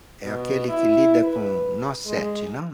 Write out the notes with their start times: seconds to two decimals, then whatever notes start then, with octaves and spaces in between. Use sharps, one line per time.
0.24 B2
0.68 E4
1.23 B4
2.06 G#3